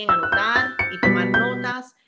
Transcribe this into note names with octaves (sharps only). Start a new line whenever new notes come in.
E6
F#6
G6
A6
C#7
B2 G3 B6
G6